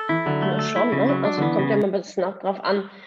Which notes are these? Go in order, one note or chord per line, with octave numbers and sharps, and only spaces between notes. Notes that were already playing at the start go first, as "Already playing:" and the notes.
Already playing: A4
E3 E4
D3 F#3
A3
A4
E4
C#3
F#3
D4
D3
E3 B3
C#3